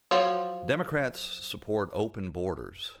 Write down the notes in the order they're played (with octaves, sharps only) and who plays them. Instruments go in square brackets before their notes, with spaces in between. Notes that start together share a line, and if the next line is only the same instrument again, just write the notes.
[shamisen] F3 F#3 C#5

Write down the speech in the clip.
The Democrats support open borders.